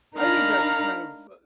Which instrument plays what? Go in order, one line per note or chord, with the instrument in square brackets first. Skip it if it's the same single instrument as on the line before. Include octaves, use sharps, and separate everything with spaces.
[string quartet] D4 D#4 A#4 F5 A#5 B5